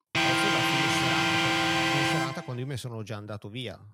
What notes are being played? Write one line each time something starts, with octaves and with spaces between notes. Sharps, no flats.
D#3 F3 E4 G5 C6